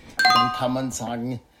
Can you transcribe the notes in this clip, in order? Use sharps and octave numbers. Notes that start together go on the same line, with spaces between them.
G6
F#5
D#6
C6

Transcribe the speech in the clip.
Dann kann man sagen,